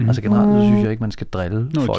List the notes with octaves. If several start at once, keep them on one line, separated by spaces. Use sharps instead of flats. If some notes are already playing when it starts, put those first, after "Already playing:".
G#3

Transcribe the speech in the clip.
Mm. Altså generelt, så synes jeg ikke, man skal drille Når folk.